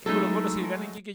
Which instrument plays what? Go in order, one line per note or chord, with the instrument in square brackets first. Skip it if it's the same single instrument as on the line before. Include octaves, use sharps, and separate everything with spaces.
[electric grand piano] F#3 G#3 A3 [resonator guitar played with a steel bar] D#4 E4 A4